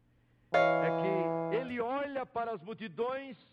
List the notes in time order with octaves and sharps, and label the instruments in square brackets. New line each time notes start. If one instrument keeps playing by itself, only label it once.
[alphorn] E3 [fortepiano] C#5 D#5 F5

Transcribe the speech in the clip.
é que ele olha para as multidões